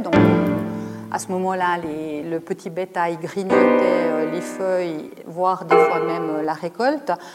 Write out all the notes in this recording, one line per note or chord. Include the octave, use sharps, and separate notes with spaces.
A2 F3 G3 D4
B3 D4 D#4 G4 C5
G#4 A#4 G5 C6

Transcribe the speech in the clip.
Donc, on à ce moment-là, le petit bétail grignotait euh, les feuilles, voire des fois même euh, la récolte.